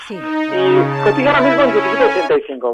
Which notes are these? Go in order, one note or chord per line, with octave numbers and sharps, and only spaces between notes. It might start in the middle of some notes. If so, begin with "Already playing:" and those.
D#4
C#3
A5
E4
C#4
G#5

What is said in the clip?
Sí. y cotiza ahora mismo en 17.85.